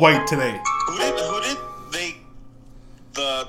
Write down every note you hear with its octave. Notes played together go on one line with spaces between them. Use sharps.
A4 G#5 C6
C#6 D6 E6
F#4 G#4 B4 D#5
D6